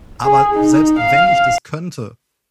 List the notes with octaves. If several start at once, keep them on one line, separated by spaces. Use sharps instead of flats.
G#4
D#4
F5